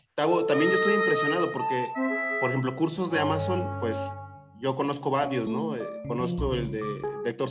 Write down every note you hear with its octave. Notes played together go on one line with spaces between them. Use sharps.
A4
D#5
A5
C4 E5
G#4
G2 D3 C#4
C#4
A3
D5
C#3
F3
B1
C#3
D6
G#4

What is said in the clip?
Tavo, también yo estoy impresionado porque, por ejemplo, cursos de Amazon, pues yo conozco varios, ¿no? Eh, conozco el de, Héctor